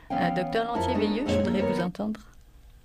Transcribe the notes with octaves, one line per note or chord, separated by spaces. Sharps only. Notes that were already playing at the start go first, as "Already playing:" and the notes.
E3 B3 C#4 F5 G5
F2 E4 F4 A#4 A5
G#3 A3 B3 D4 D#4
F2 A#2 G#3 D4 G4 C#5
D2 A#3
D#3 B3 A#4 B4 C#5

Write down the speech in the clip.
Euh, docteur Lantier-Veilleux, je voudrais vous entendre.